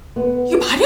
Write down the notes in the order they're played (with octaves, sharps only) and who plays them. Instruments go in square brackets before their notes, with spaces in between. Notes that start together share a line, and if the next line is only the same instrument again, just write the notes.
[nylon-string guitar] B3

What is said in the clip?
이게 말이